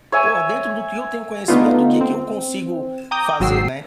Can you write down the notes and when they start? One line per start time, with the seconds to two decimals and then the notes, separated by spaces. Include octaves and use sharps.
0.12 C#5 E5 G#5
1.48 D3 A3 B3 D#4 F4
2.01 C4
3.11 G5 A#5 D6 D#6 G6
3.40 G#1 F#3 F#4 G5 E6 C7